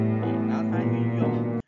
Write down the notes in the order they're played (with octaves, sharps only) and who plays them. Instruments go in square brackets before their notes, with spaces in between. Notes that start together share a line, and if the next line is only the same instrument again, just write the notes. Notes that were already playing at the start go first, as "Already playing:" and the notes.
Already playing: [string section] A2 [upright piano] E3 G3 B3
[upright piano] E3 G3 B3
[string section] A#2 [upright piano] E3 G3 B3
[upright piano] G#2 D#3 F#3 B3 D4